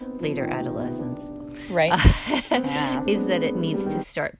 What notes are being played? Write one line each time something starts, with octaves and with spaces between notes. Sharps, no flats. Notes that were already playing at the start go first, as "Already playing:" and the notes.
Already playing: B3 C4 D#4
F3
D#3
C3
B3
D4
B3
C4
D4
D4
G#3
B3
B3
G3
G3
D#3